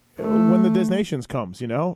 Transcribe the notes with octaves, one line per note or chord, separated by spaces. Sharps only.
A3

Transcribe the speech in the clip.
uh, when the Des Nations comes, you know?